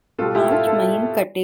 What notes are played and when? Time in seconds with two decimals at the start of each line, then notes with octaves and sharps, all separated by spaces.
0.19 B2 G3 F4 A4
0.35 E4 G4
0.51 F4 A4
0.67 F4 A4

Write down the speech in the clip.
पाँच महीन कटे